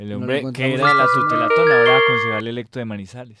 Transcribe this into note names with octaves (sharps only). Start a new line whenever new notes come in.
D6 F6 B6
B4
D#4
A#4
G#6 A6
C#6 C7 G7